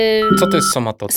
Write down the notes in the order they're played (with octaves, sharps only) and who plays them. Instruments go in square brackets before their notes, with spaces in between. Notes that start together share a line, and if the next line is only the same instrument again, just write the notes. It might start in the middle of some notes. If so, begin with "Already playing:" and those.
[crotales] E6
[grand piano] G3 [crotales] F6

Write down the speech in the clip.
Y, Co to jest somatotyp?